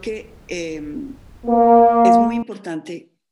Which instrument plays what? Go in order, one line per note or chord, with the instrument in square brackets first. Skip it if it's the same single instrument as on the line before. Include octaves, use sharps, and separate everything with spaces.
[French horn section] A#3